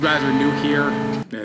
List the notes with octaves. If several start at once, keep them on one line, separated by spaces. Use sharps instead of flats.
C#3 A3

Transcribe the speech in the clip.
guys are new here, I